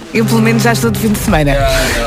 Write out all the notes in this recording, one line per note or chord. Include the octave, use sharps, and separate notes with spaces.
C3 G#3